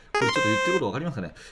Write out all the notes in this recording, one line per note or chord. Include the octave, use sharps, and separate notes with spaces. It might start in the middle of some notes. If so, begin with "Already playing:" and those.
G#4
A#4
C6
C5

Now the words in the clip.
これちょっと言ってること分かりますかね？